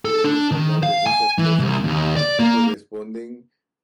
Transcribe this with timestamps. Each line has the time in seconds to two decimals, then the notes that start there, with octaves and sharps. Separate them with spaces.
0.05 A4
0.24 D4
0.51 D#3
0.83 F5
1.07 G#5
1.38 E3
1.59 C2
1.84 D#2
2.16 D5
2.40 A#3